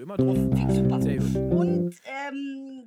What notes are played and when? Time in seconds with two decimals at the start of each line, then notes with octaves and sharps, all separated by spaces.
0.19 C3
0.35 C2
0.52 C2
0.69 G3
0.85 C3
1.01 C2
1.18 C2
1.35 G3
1.52 F3
1.67 G2